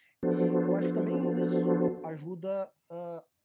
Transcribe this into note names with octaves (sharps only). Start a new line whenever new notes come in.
F3 B3 D4 F#4 A4 C5